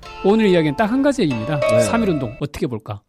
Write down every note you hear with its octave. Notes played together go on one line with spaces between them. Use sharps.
F4 A4
C4
G3 C#4 A5
D#4 E4 C#5 D#5
E5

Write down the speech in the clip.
오늘 이야기는 딱 한 가지 얘기입니다. 네. 3.1 운동 어떻게 볼까?